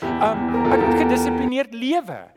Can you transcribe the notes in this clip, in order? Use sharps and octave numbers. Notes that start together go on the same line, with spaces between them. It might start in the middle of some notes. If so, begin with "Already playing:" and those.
E2 E4 G4
E2
E2
E2
A#4
E2 F4 A4
E2 G4 A#4